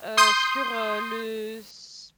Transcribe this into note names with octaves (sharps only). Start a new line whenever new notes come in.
C6 D#6 G6